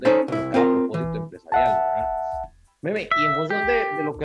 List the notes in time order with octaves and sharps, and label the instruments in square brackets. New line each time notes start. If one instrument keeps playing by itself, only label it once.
[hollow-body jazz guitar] C#4 D#4 A4 C5 D5
C2 E4
C4 F4 A#4
E3
[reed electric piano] E5 F#5 A5
[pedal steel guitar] E5
G4